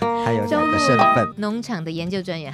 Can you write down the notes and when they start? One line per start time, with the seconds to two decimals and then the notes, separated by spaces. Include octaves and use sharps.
0.02 A#3
0.58 D#5
0.99 E4 G4 D#6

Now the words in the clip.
还有两个身份，农场的研究专员。